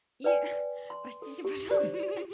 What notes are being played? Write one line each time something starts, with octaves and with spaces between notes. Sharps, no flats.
B4 D5 G5 G#5
C6
A4
G4
G4 C5 D5